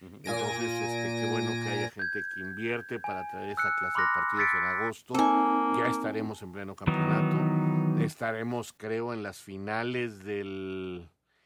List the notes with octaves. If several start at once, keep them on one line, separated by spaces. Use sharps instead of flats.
A#2 G#5 A#6 D7
G6 G#6
G#5
E6 F#6 C#7
B5 C6 D6 F6 F#6 A#6
E6 G#6 A6 B6 C#7 D7
A#3 C4 D#4 A4 G#5
D#3 E3 F#3 B3 D#4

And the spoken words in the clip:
Entonces, este, qué bueno que haya gente que invierte para traer esta clase de partidos en agosto. Ya estaremos en pleno campeonato. Estaremos, creo, en las finales del